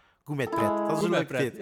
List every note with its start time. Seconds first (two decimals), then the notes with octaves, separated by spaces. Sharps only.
0.47 A4
0.52 E4
0.58 G#3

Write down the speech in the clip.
gourmet pret. Dat is Gourmet een leuke Pret.